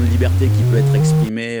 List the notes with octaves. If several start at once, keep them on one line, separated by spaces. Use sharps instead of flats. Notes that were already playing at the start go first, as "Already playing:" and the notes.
Already playing: F2
F#2
G#2
B2
C#3
D#3